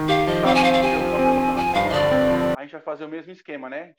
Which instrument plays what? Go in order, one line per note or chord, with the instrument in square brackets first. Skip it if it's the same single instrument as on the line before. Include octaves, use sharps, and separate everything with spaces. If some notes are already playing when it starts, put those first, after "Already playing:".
Already playing: [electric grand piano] D#3
[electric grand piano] G4 [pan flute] F5
[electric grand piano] F3 [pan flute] D#5
[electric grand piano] C4 [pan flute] F5
[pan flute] G#5
[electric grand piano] C5 [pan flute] F5
[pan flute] F5
[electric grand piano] G4 [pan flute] G#5
[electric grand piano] F3
C4
C5
[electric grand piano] F3 [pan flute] G#5
[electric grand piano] G2 [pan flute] F5
[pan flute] D#5
[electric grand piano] D3 [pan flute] D5
[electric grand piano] C4
F3